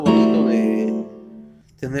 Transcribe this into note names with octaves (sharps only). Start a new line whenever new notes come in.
G3 A3 E4 F#4 C5 A#5